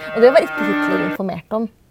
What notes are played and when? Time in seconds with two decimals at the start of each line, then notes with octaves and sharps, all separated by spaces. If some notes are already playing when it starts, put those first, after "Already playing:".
Already playing: D#3
0.56 D4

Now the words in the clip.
Og det var ikke Hitler informert om.